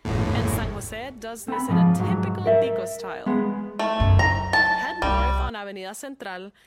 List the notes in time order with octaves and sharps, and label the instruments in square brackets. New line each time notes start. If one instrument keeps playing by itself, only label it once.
[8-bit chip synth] G1 E2 A2
[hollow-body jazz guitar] C4 B5
G#2 F3
G#2 F#3
A#4 E5
G#3 B3
[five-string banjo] A3
[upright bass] F#2 C#3
[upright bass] F#3 [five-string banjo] A#5
[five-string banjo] A5
[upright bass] C2 [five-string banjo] G3